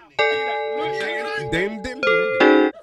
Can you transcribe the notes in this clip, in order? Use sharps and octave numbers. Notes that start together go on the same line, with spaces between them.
A4 D5 G#5
A4 C5
C#4 D#4 F#4 G#4 D5 G5